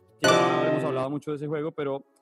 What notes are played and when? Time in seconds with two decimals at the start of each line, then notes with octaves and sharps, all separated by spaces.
0.24 C3 E3 F3 D#5 D6 F#6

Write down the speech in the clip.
que ya hemos hablado mucho de ese juego, pero